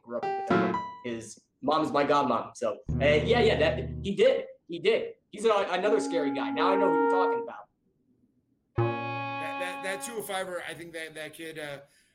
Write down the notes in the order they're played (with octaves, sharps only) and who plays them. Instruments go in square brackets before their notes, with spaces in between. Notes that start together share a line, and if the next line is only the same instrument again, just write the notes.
[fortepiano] G4
F#2 A#2 F#3 A3 E4 F4
B5
[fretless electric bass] D#2 B2
[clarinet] C#4
[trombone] A#4
[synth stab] A#2 [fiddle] C#4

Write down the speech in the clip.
Grew up with him, and his mom's my godmom. So uh, yeah yeah that he did he did. He's a, another scary guy. Now I know who you're talking about. That that that 205er, I think that that kid uh,